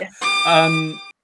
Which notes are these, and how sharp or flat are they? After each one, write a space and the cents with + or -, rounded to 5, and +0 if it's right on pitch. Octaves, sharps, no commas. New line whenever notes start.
G4 +5 D6 +35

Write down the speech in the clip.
Yes. Um,